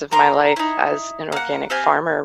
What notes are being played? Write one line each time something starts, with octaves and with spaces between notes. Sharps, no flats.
A#4 A#5 C6
D#4 E4
A#3 F#5
C4 G4 F5 G#5